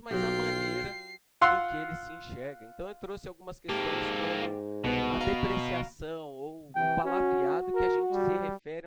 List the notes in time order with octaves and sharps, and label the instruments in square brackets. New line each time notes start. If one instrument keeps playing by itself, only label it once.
[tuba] B1 [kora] F#3 G4 [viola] F4 G5 [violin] C7
[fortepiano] F4 F5 F#5 C6 E6
[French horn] G#2 [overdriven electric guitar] A#3 A4 [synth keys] G4
[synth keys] C2 B3 [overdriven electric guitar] B2
[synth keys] F5 A#5
[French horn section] C3 E3 [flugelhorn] G5
[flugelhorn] C#4 [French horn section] F#4
[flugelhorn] A#4
G3